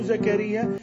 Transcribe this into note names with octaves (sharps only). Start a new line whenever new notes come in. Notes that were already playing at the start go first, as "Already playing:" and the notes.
Already playing: B2
G3
F#3
G3